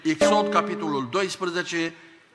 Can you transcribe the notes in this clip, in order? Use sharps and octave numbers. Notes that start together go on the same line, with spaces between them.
G#3 D4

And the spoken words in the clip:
Exod, capitolul 12,